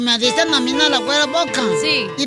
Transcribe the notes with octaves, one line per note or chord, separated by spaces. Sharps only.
D4 A4
E4
D4 B4
D4
E4
D4 C5
A3
G3
F3
D3
E3
D3